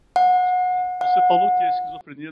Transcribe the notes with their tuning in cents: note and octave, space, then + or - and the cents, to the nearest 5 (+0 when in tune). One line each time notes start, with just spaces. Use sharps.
F#5 -25
F#5 -30